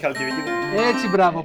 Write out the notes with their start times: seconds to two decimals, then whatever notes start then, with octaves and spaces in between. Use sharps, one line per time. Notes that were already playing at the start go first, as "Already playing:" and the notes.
0.15 A3 A#6
0.30 C4
0.47 F4
0.62 D3
0.77 A3 D6
0.93 C4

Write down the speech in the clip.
Χαλκιδική δεν έχει. Έτσι μπράβο,